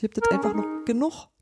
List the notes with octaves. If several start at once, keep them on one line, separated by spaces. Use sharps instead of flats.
A#4
C#4
G#4
D#4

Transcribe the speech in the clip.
gibt es einfach noch genug,